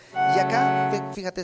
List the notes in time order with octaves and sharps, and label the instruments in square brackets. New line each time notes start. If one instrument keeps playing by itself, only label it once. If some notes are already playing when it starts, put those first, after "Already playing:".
[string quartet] C#3 F#3 A3 F#5
F#5